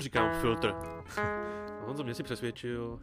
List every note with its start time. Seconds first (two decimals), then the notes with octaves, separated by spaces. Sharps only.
0.17 E3
1.17 G#3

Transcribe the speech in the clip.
říkám filtr. no, Honzo, mě si přesvědčil,